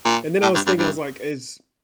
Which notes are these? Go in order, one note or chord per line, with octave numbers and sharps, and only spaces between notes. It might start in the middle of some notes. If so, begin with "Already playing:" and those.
A#2
A2
G2
G2
G2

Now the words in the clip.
And then I was thinking, I was like, is